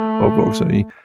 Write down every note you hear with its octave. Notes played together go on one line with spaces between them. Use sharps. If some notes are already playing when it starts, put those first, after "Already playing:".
Already playing: A3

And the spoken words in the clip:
opvokser i.